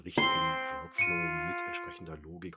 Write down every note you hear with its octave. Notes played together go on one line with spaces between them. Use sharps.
C4 C6
F4 C#7 D#7